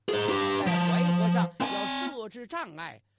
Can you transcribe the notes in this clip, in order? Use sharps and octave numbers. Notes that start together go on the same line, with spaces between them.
G#4 C5
D4 G4
F3
C4 G#5